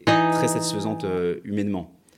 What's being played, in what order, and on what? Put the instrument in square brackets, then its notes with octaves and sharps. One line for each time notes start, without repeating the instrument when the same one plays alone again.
[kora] E3 D#4 D#5